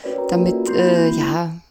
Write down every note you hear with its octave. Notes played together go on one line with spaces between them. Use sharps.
C#4 F#4 A#4 B4 C#5 D5
F#4 A#5
A#3 F4 F#4 A4 A#4
A#3 C4 C6 G6 C7
E4 F#5 B5 A#6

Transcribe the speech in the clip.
damit äh, ja